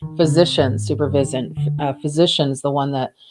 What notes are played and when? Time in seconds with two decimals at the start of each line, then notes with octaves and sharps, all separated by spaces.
0.02 D#3
0.24 C#3
0.42 C3
0.59 G#2
1.06 G2
1.21 D#3
1.57 D3
1.78 D4